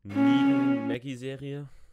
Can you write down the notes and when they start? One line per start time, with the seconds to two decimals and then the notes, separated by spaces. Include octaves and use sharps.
0.13 C#4